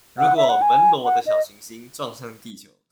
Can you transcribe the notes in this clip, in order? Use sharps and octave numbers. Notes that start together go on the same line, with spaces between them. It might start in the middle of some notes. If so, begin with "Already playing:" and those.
F#5
E5
F#5
G#5
F#5
D#5